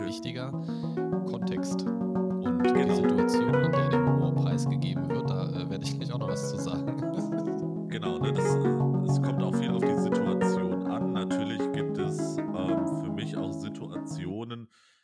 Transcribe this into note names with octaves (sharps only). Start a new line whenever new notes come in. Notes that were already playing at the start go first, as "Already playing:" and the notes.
Already playing: E4
A#3
E3
C#4
E3
A#3
E3
C#4 F#4
F#3
A#3
F#3
C#4
F#3
A#3
F#3
F#3
F#3
B3
B3 F#4
F#3 G#4
F#3 G#4
B3 G#4
B3 A#4
B3 A#4
C#3
B4
E3
C#3 C#5
B3 A#4
C#3
E3
C#3
A#3
C#3
E3
C#4
A#3 A#4
C#3
E3
C#4
G#3
C#3
E3
C#3
C#5
G#3 B4
C#3 B4
E3 C#4
C#3 C#4
C#4 D#4
E3 E4
G#3 D#4
E3 E4
C#4 F#4
E3
G#3
E3
A#3 F#4
C#3 G#4
F#3 A#4
C#3 G#4
A#3 F#4
C#3
F#3
C#3
C#4
F#3
A#3
F#3
C#4 G#4
F#3
A#3 B4
F#3
F#3 A#4
F#3
C#4
C#4
F#3
F#3
C#4
C#4
C#4 G#4
D#3
G#4
G#3
F#4
D#3
C#4 E4
D#3 D#4
G#3
C#4
D#3
E4
C#4 D#4
D#3
G#3
D#3
C#4 E4
D#3
G#3
D#3
C#4 D#4
D#3